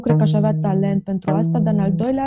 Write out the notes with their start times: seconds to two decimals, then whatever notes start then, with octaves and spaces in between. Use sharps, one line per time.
0.09 D#3
1.28 D#3
1.35 E3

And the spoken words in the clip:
cred că aș avea talent pentru asta, dar în al doilea